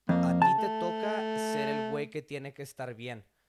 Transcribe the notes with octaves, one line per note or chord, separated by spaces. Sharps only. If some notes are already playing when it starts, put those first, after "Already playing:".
F2 A#3
C#3 A5
A3